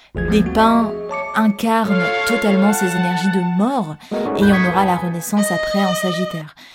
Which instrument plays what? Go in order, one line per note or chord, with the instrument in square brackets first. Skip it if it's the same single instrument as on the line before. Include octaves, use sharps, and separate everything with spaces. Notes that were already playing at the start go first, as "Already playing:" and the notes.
[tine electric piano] G1 D2 G#4 G#6
F3 G3 A3 A#3 C4
F#4
D#5 E5 C#6
G#4
C#5 A5 D6 C#7
[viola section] F4 A4 C#5 F5
F#5 A5
[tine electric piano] G#3 A3 B3 F#4 A#4 D#5
C#4 D#4 F#4 G#4 A4 D5
A1 E2 E4 B5 F#6 G6
C#6 D#6 G#6 B6 C#7
B4 F5 G#5 A5
[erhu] D#5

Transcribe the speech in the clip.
dépeint incarne totalement ces énergies de mort et on aura la renaissance après en Sagittaire.